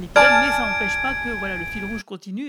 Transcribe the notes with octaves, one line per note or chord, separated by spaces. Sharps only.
D5 G#5 A5 F6 G#6 D7